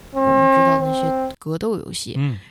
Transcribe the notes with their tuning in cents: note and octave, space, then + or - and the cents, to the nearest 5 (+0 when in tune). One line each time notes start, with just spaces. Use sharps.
C4 +45
C4 +5